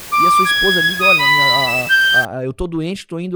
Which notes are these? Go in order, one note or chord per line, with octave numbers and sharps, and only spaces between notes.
D6
G#6
D#6
B5
E7
G6